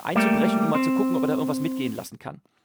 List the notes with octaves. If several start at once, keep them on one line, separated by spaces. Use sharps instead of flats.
G3 A3 A#3
C4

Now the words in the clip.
einzubrechen, um mal zu gucken, ob er da irgendwas mitgehen lassen kann.